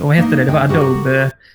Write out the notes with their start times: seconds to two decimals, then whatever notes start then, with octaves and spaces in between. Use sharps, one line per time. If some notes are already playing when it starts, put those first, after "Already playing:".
0.18 A#3 D#4
0.48 D2 D3 D#5 G5 G#5
0.69 F#4 G4 A4 A#4 F#5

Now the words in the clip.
Och vad hette det? Det var Adobe